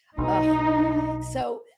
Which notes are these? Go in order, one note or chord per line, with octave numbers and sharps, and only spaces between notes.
B1 D#4